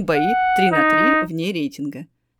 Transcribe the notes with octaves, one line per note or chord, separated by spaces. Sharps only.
F#5
D#4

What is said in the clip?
бои 3 на 3 вне рейтинга.